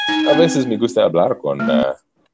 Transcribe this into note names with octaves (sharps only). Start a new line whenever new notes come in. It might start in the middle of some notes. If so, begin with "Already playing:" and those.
Already playing: G#5
D#4
C4
A3
A#3